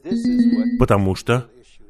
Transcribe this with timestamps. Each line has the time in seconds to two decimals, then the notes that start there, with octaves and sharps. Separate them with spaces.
0.11 A#3
0.25 B3
0.39 A#3
0.52 B3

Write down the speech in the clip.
Потому что